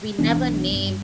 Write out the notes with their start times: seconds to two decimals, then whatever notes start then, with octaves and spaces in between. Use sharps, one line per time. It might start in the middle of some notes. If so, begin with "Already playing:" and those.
0.19 B1 E3 B3 D4
0.72 G2